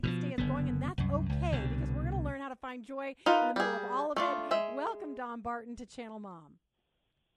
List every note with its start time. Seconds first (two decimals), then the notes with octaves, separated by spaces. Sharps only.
0.03 B2 E3 F3
0.38 F#1 D3 B3
0.98 C2 F#2
1.29 C#2
1.52 C2 B2 D3
3.26 D#4 F4 A#4 B4
3.56 G3 G#4
4.16 A3 D4 F4
4.51 G#3 E5